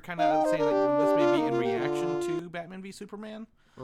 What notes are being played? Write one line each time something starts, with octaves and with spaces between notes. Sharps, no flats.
D#4 F5
G5
C5
D4 A#4
G4
A#4
G4
F4
A#3 D#4
F4
G4
D3 F4